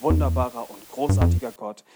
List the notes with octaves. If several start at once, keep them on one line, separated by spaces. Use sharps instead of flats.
E2
G2
F2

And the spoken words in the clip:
wunderbarer und großartiger Gott.